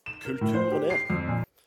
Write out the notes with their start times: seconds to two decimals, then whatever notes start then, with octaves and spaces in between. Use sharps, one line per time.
0.06 E7
0.25 A#4
0.41 A2
0.55 C5
0.72 G4
0.90 C7
1.10 F2
1.28 A#2